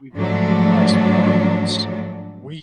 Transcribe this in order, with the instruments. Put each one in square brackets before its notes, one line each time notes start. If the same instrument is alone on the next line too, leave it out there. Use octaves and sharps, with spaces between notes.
[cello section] G#2 F3 F#3 A3 D4